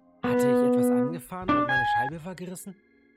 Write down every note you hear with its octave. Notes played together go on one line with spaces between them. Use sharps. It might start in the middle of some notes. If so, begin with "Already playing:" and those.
B3
D4
G#5